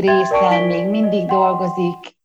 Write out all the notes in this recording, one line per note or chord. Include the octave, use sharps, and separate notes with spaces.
E5 G5 C6 G#6 A6
A#4 D5 G5 A5 C#6 D7
E4 D5 G#5 B6 D7 G7
D#5
F#5 G5 C6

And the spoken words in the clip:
része még mindig dolgozik